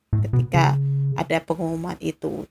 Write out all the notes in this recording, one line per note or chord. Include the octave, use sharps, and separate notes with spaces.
A2
B2
C#3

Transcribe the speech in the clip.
Ketika ada pengumuman itu.